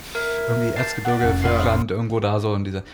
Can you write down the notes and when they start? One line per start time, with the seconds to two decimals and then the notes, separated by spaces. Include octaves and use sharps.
0.15 E4 A#4
0.76 A5 A#5 G6 C7
1.05 D5 F#5
1.23 F1 C#4
1.42 F4 B5 C6